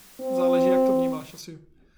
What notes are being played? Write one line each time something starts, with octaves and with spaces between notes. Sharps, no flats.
C4